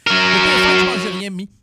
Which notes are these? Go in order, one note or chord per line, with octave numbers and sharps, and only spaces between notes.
F#3 A#4